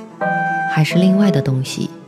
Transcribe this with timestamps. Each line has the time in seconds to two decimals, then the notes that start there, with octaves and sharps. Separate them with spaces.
0.21 E3 F#3 D#5 G5
0.91 E3 G3 A3
1.24 G#4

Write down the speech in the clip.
还是另外的东西。